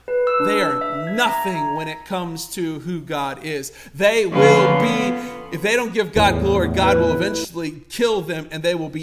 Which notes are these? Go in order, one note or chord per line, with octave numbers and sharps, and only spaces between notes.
B4
E6
D4
E5
G#6
A#5
D3 F3 A#3 C#4 F4 B4
B3
E2 A2
E4 B4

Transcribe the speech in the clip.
they are nothing when it comes to who God is. They will be, if they don't give God glory, God will eventually kill them and they will be